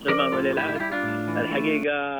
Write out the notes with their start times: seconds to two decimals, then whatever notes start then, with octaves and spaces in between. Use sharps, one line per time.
0.08 F3 A#4 D5
0.32 A2 F4 A4
0.56 A2 E4 G4
0.68 E4 G4
0.75 F4
0.80 G3 E4 G4
0.92 D4 F4
1.03 A2
1.28 E3
1.51 A3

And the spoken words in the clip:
سلمان ولي العهد. الحقيقة